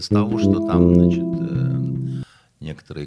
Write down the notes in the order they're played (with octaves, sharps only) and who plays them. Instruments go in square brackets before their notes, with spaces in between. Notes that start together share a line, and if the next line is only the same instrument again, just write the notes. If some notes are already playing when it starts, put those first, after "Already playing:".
[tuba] G#2 [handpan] G#3
[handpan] E4
[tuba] G2
[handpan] E4
[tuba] F2 [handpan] C4
[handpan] F3
E4
E3
C3
G3
C3